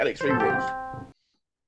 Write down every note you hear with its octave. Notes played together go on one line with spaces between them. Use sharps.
C5
A4
G4
C4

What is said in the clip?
at Extreme Rules.